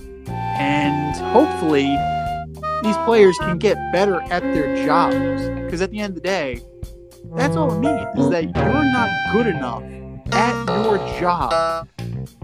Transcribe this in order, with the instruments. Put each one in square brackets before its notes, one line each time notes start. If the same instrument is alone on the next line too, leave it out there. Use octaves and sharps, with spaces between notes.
[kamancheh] G5 A5
F#4 G#5
F5
[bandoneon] D#5
E4
C3
B5
D#4
[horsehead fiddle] G5
C#4 C5
[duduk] E3
[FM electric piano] A#4 E5 F5
[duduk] C#3 [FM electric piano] B3 C#4 A#4
[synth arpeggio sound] D#2 A#2 C#3 [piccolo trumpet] G5
[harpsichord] A#3
B1
E3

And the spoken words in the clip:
And hopefully, these players can get better at their jobs. Because at the end of the day, that's all it means is that mm-hmm. you're not good enough at your job